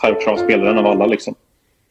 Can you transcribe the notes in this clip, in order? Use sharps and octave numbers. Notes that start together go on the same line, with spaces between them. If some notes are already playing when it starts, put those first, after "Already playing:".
A4
F4
F4